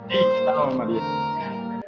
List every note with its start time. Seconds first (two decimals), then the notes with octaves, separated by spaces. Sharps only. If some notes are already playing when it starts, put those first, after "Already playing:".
Already playing: A2 G3 A#3
0.10 C5
0.51 E2 D3 A3 C4
0.92 A#4
1.34 A2 G3 A#3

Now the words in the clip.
Sí, claro, María.